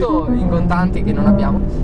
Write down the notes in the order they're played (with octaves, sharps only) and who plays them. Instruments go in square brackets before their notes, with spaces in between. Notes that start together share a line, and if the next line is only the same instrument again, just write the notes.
[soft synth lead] D#4
B3
F#3
F3
F3
F3
F#3
G3
G#3
G3
G#3
G3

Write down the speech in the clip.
contanto, in contanti che non abbiamo,